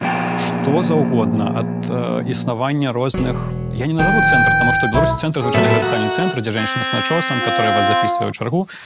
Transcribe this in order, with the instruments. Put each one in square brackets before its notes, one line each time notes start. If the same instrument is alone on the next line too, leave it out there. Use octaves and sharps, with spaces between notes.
[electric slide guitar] A#2 F3 A#3 B3 G5
[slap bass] E1 F#3
[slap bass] D1 D#3 F3 [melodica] G5
[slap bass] B1 [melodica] E4
[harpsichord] C#4 G#4
[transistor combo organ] A2 B3 E5 [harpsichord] C3 F#3
[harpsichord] A3 A#3 D#5 [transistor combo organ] F#4
[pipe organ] C4 G#6
[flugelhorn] F4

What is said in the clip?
што заўгодна ад э, існавання розных я не назову цэнтр тому что беларусі цэнтр звычайны сацыяльны цэнтр дзе женщина с начосам которые вас записываю чаргу.